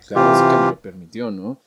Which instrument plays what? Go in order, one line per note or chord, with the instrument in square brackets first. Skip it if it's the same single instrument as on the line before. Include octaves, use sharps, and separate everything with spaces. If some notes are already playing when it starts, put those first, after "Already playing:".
[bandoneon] C3 E3 F4 G4